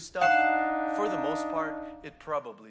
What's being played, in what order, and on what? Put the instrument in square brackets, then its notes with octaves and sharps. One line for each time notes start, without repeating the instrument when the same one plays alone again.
[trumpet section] D4 D#4 [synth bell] F5 [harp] F#5 C7 E7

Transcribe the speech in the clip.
stuff, for the most part, it probably